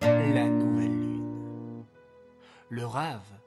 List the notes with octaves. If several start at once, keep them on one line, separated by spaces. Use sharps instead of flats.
A#2 A#3 D4